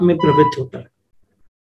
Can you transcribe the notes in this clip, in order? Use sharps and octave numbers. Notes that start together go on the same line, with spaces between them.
B5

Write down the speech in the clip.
में प्रवृत्त होता है।